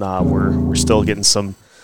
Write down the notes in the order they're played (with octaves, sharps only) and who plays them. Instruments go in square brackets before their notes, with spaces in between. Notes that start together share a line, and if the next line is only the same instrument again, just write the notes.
[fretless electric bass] E2 G2 C#3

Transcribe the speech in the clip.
Uh, we're we're still getting some